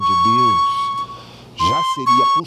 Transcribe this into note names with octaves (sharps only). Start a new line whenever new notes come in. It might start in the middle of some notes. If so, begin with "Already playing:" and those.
Already playing: C#6
C6
C#6